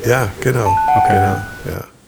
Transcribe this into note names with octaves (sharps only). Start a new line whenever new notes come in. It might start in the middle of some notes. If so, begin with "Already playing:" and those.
A5
F#6
F#5
G5
F#6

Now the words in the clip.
Ja, genau. Okay, genau, ja. ja.